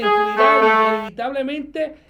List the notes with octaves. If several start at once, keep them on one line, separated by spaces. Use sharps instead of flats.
G#4
A3
A3